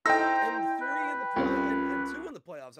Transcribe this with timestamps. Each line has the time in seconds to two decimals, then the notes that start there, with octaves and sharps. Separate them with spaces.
0.06 D#4 E4 A4 C5 G5 A#5 E6 A#6
0.81 B4
1.36 C2 C#4 F4